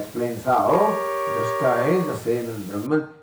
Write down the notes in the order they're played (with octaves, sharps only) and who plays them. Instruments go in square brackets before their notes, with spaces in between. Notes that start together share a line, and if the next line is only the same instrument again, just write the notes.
[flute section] G4 A#4 C#5 C#6